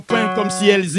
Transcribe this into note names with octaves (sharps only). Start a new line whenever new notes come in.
F#3